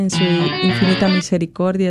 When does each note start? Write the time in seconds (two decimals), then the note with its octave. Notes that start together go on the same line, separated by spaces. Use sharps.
0.13 E3
0.40 D3
0.53 F#4
0.69 A#2
0.83 C#4 A4
1.05 D4 D5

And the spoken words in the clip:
En su infinita misericordia